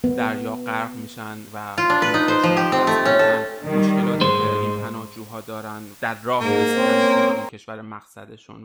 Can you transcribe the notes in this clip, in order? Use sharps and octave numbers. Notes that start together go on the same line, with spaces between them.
B3
F4
D4
B4
D#4
C5
F3
G4
C4
A3
C#4
A4
D#3 G3
G#2 G#3 C5
G#2 A#3
C4 C#4 C5